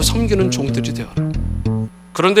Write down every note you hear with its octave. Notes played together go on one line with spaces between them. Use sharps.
G#1
B2
A#2
D#3
E1
A2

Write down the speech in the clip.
섬기는 종들이 되어라. 그런데